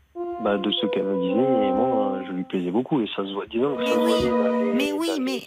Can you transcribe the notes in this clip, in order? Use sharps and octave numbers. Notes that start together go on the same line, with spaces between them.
F4
B4
C4
A#3 B4 D#5